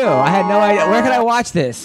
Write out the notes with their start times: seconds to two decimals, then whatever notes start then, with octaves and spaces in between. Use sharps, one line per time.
0.03 G#3 D#4 G#4 C6
0.28 C#6
0.52 A#5
0.76 G#3 D#4 G#4 C#5
0.95 D#5